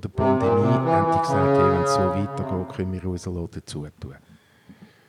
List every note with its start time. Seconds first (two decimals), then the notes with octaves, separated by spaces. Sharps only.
0.16 C3
0.38 A#2
0.60 C3
0.83 E3
1.05 E3
1.26 C#3
2.29 C#3
2.38 C3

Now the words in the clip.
der Pandemie haben die gesagt, hey, wenn es so weitergeht, können wir unseren Laden zutun.